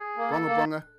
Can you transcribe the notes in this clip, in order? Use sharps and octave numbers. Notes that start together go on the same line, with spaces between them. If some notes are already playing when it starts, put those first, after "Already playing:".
Already playing: G#4
A#3
A4
A#3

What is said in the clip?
போங்க போங்க.